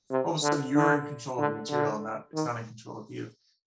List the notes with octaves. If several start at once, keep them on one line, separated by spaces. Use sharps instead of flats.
C3
D3
D3
D3
D3
D#3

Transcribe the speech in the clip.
All of a sudden you're in control of the material and not it's not in control of you.